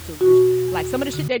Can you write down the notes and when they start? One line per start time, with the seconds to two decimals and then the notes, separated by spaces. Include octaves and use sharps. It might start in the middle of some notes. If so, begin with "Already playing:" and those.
Already playing: E2
0.21 B2 F#4
0.68 E2
1.14 D3